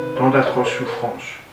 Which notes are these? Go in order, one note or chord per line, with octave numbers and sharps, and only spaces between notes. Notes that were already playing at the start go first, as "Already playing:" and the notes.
Already playing: C3 D#3 B4
C5
B2 C#5
B4
A#4